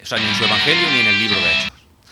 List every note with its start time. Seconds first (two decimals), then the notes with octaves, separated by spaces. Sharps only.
0.17 A#2 G3
0.42 F#4 A#4
0.67 C2 F4
0.88 G4
1.31 C2 E5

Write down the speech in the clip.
o sea, ni en su evangelio ni en el libro de Hechos.